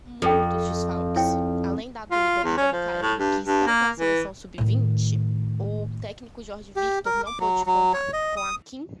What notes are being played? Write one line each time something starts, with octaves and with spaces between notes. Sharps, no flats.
F2 G#4 A4 G5
E4 C#5 G5
F4
E2
C#4
F3
A2
G2
G2
A#3
E3
A2 D#3
G4
A#4
D6
F#3
F#3
C#5
D#5
D#6